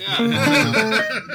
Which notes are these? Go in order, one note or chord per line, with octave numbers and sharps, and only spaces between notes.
A#3
A2
D4
A#2
A3
D#5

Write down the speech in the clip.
Yeah.